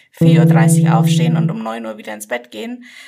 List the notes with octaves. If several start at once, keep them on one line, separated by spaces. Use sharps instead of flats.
D3 E3